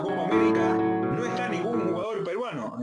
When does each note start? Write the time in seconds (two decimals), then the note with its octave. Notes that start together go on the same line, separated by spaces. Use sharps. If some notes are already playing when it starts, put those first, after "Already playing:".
Already playing: C#4 D#4
0.08 F#3
0.31 A2
0.55 F#3
0.79 F#3
1.03 B2
1.26 F#3
1.49 E3
1.73 A2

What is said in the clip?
Copa América. No está ningún jugador peruano.